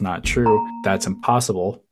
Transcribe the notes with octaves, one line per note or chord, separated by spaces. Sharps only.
A#3
A#5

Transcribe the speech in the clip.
not true. That's impossible.